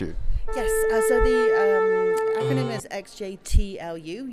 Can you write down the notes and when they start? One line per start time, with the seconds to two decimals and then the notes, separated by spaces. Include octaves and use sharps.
0.48 A4
2.40 C3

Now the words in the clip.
you. Yes, uh, so the um, acronym is XJTLU.